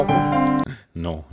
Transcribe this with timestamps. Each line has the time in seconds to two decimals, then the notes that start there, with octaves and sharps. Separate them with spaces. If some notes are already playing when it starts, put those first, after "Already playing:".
Already playing: G3
0.09 D3 G5
0.32 C4 F5